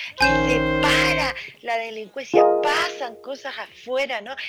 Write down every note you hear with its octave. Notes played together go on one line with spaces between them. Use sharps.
A#1 D#3 C#4 C5 C#5 G#5 G6 E7
F4 G#4 A#4 D#5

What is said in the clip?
se para la delincuencia, pasan cosas afuera, ¿no?